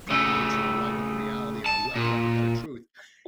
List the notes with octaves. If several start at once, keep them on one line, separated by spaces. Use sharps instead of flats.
C#3 A3
A5
A#2